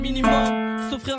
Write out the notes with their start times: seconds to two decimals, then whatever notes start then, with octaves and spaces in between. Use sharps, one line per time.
0.24 A3 F5